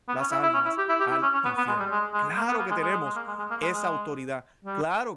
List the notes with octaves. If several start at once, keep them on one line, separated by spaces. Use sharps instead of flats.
B3
C#4
E4
E4
C#4
E4
G4
E4
G4
E4
C#4
C#4
B3
B3
G#3
G3
G#3
G#3
A#3
B3
A#3
G#3
G#3
G#3
G#3
A#3
G#3
G#3
A#3
G#3
G#3
G3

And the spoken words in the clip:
las almas al infierno. Claro que tenemos esa autoridad. Claro